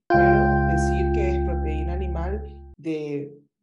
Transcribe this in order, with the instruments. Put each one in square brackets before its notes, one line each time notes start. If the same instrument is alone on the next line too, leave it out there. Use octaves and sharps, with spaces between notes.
[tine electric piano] C#2 G5 G6 [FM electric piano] F4